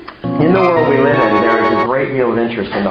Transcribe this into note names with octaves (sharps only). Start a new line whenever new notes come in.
B2 F3 C#4
E5 C6 D6 D#6
B2 A#4 A#5
E4 F#4 G#4 C#5 A#5 C#6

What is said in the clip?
in the world we live in, there is a great deal of interest in the